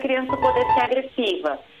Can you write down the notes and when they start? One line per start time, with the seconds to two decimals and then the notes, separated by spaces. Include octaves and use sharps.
0.29 B5
0.42 A5
0.56 B5
0.69 A5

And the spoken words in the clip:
criança poder ser agressiva.